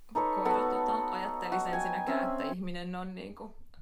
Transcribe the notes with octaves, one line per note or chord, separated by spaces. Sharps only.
D#4 A4 B4 C#5
B3 F#4 A4 F#5
F#4
G5 G#5
C4 C#4 E5